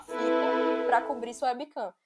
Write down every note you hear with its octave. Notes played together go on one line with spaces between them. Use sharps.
C4 E4 A4 B4